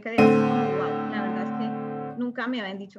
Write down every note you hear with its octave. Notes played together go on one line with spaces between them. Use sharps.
A2 D3 C4 D#7